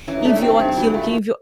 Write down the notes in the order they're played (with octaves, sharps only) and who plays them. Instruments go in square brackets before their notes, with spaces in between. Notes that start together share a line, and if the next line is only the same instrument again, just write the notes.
[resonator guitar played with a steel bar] E3 [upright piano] C#4
[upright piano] D#4
[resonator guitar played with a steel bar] A3 [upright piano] D4
[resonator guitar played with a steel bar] C4 [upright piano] G4
[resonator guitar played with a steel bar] G2
[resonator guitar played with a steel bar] E3 [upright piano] F#4
[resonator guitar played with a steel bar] A3 [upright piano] F4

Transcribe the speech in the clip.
enviou aquilo, quem enviou.